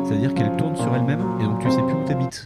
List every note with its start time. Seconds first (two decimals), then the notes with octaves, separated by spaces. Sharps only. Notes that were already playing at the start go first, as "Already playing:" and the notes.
Already playing: C#3 F#3 C#4 C#5
0.36 F3
0.79 A#2
1.22 F#3
1.64 C3 C4 C5
2.08 F3